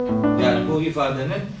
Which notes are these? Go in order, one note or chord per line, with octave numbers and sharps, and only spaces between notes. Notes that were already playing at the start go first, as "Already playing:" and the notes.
Already playing: B3
A2
D4
F#3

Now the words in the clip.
Yani bu ifadenin